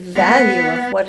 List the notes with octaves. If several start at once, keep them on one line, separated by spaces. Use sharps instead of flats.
B3